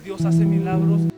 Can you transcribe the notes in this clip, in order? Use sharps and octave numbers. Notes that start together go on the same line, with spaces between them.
E3
G3
E3